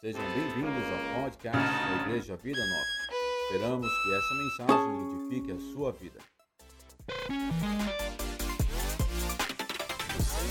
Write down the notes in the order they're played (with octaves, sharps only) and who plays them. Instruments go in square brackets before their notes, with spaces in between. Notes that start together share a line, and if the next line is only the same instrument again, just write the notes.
[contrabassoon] C3 [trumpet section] B3 C4 A4
[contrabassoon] C#2 [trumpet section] A#3
[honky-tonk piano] A1 C#3 F6 [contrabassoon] D2 [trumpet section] D#4 F#4 A5
[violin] G#6
B4
E6
[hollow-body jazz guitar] C#4 G#4 A5
[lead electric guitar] B4 C5
C#4
E3
G#3
D5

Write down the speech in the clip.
Sejam bem-vindos ao podcast da Igreja Vida Nova. Esperamos que essa mensagem edifique a sua vida.